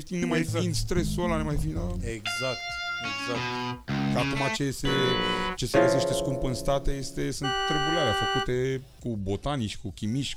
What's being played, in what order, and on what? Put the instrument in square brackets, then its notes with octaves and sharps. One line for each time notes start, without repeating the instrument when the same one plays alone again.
[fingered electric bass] B3
A2
A1 D#3 G#3
D1 A3
E1 A1 D#3
D#1 F#2
[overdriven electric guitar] F5
C#4
B2
C#2
C#3
A3
[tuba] A#1 [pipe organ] F#3 [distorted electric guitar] B4
[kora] C#3 E3 F3 F5
[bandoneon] G4 F#6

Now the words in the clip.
fiind, ne mai Exact. fiind stresul ăla, ne mai fiind... Da? Exact, exact. Că acum ce se, ce se găsește scump în state este, sunt treburile alea făcute cu botanici, cu chimici,